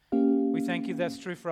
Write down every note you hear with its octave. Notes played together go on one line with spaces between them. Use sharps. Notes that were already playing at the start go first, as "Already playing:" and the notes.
A#3 C#4 G4 F5